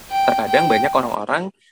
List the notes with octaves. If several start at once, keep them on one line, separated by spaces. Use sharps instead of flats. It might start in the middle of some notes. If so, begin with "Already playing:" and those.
G5
G5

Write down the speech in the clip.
Terkadang banyak orang-orang